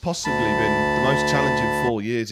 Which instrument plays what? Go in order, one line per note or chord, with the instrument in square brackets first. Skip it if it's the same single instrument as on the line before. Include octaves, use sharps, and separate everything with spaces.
[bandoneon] D2 A5 B5